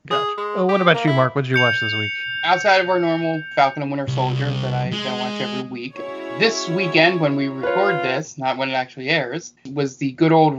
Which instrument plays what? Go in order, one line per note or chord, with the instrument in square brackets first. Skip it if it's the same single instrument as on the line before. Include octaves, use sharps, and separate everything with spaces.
[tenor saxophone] G#4
G#3
G4
A#3
E4
[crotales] G6 C#7 F7
[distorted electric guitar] C2
G#3
[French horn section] G#3 C#4 F#4 [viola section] E4 C#5
[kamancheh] F4 [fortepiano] B4 C#5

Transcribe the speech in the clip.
Gotcha. Oh, what about you, Mark? What did you watch this week? outside of our normal Falcon and Winter Soldier that I that I watch every week. This weekend when we record this, not when it actually airs, was the good old